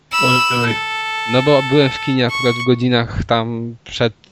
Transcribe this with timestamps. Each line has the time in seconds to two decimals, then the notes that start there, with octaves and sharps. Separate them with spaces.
0.12 B5 E6
0.66 A4
2.30 C#6